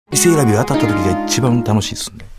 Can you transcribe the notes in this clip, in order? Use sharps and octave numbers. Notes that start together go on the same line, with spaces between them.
G#3 F#4
D4 D#4 F4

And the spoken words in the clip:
店選びが当たった時が一番楽しいですね。